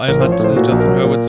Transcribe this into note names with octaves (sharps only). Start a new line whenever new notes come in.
A1 A#4
F3 C5
C#5
A2 C5
A#2 F#4
A#1
A#4
F#3
A#2